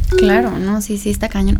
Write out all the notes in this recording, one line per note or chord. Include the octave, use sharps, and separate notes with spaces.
F#4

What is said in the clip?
Claro, no, sí, sí, está cañón.